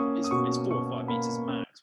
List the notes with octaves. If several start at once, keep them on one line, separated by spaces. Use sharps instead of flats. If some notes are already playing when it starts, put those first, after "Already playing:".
Already playing: A#3 C#4 C#6 D#6
D#6
B2 C#6
B2 C#6
A#3 B5
C#4